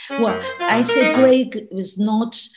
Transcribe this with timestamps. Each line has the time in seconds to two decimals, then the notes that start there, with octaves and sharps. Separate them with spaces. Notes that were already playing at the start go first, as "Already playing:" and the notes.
0.09 C#4
0.27 F#2
0.42 C5
0.58 F4
0.70 B2
0.87 A#4
1.00 D#4
1.13 A2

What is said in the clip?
Well, I say Greg was not